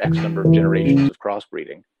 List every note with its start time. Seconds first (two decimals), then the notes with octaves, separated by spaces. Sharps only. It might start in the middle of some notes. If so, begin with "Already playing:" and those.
0.04 E3
0.45 E3
0.85 C#3